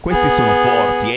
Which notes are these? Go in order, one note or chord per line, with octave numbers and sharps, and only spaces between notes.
B3 G#4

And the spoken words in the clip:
questi sono forti